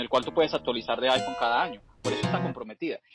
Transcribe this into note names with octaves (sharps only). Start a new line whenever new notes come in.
D#2
B4 F5
D#4 F#4 G#4 A4 C#5
C3 F3 F#3 B3 C#4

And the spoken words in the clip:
el cual tú puedes actualizar de iPhone cada año. Por eso está comprometida.